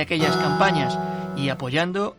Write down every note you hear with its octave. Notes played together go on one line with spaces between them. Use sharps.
F#2 E3 F#4 E5